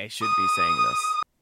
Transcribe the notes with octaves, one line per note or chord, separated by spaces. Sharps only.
D#6